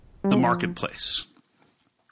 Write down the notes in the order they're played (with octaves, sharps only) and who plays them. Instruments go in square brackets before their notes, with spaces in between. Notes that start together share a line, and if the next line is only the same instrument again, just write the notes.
[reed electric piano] G3
G#3
F3